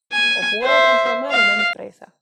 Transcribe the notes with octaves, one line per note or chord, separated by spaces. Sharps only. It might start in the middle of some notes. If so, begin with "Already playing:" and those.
G#5
C5 E5
F5